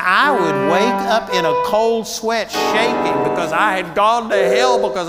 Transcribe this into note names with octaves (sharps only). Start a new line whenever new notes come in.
G3
B4
E2 D3 G3 D#4 F#4 G#4 A4
G4 B4 C5 D#5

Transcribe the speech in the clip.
I would wake up in a cold sweat shaking because I had gone to hell because